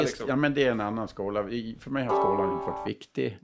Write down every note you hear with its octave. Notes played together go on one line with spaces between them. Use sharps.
G3 C#4 A4 E5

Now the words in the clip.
visst, liksom? ja, men det är en annan skola. För mig har skolan inte varit viktig.